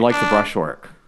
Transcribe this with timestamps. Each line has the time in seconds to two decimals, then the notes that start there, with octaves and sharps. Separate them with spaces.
0.11 D4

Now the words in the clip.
like the brushwork